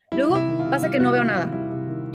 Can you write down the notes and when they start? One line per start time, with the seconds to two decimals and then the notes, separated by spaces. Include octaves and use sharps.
0.12 G3 E4
0.29 C3
0.35 E4
0.48 D#3
0.60 F4
0.65 C3
0.82 G3 F4
1.00 C3 F#4
1.18 D#3 F4
1.35 C3 E4
1.52 G3 E4
1.70 C3
1.87 D#3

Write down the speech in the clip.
Luego pasa que no veo nada,